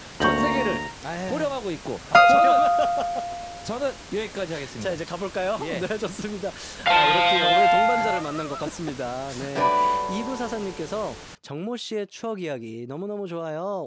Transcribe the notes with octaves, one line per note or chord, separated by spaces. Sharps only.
D2 A#3 A#5 C#6 G6 F#7
F5 D#6
F5 A5
F#3 G3 A3 D4 B4 D5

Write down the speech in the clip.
전 세계를. 호령하고 있고 저는 저는 여기까지 하겠습니다. 자, 이제 가볼까요? 예. 네, 좋습니다. 아, 이렇게 영혼의 동반자를 만난 것 같습니다. 네. 2944님께서 정모 씨의 추억 이야기 너무너무 좋아요.